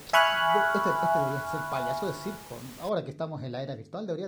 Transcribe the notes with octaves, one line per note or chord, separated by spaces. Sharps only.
E5 G#5 B5 C#6 F6 F#6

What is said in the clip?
este, este, debería ser payaso de circo, ahora que estamos en la era virtual, debería